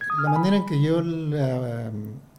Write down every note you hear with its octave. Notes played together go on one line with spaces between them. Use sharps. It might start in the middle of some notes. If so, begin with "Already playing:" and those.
G#6
D#6
F6
G#5
B5